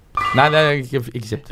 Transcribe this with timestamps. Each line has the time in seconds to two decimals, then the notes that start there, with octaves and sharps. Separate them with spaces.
0.17 D6
0.21 B6
0.25 F7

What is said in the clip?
Nei, det er ikke, ikke kjipt.